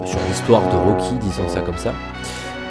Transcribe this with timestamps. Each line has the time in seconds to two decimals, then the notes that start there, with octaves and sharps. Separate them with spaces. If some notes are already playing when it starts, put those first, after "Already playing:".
Already playing: F#2
0.59 F#2
1.37 F2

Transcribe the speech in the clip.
sur, sur l'histoire de Rocky, disons ça comme ça.